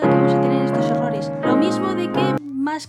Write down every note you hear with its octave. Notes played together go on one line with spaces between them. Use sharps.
C#3 F3 G#3 C#4
D#3 A#3 C#4
A#2 G#3 C4 D#4
C#3 G#3 C4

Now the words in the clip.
de que vamos a tener estos errores. Lo mismo de que, más